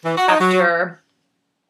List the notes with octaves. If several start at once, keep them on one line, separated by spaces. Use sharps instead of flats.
E3
F#4
D#4
F#3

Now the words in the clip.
after